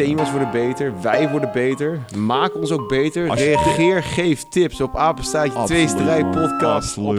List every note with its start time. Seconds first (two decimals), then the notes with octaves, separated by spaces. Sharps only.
0.18 F2 F3 C#4 G#4 F5 A5
1.13 G4 G#4 D#5 E5
1.71 C#6
2.34 G#4
2.79 C6
3.37 D5
3.55 A#5
4.72 C4
5.23 G4
5.70 C#4 F4
6.36 E6